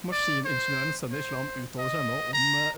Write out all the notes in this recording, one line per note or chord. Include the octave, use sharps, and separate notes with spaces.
D5
C5
C5
D#5
A#5